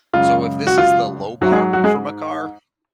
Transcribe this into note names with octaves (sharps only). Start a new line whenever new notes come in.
F#2 C#3 G#3 F4
F#4
F4
G#2 F#3 F#4
G#3 G#4
F#3 F#4
G#3 G#4